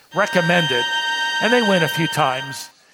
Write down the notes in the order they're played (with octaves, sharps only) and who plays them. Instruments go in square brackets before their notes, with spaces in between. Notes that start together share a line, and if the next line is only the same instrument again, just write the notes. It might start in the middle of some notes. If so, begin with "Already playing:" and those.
[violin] A#5 G6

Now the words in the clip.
recommended, and they went a few times.